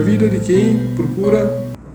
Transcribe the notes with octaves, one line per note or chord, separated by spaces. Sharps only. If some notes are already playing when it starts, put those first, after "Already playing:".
Already playing: A2 F3 G#3 C5
B2 G3 B3
B2 G3 B3 C#5